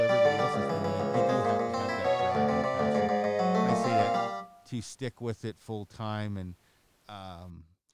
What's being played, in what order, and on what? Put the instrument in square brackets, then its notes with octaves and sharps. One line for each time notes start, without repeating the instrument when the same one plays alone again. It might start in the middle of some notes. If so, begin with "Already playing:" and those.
Already playing: [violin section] D5
[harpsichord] G3
D3
G3
C#2
E3
[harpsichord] E3 [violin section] C#5
[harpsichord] C#2
[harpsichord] A#2 [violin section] C5
[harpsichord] G#3
A#2
A#2
[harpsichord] C4 [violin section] C5
[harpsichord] E4
[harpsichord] B2 [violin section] C#5
[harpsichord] B2
[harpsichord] D2 [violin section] D5
[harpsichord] C3
C3
D2
G#2
G#2
[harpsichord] G#2 [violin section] D#5
[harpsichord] F#3
A3
A#2
[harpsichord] C4 [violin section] F5
[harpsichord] A#2
G3